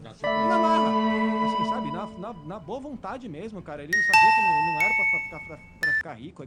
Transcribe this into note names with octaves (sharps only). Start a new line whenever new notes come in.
A3 D5 E5 B5
A#6
A5
C#7
A6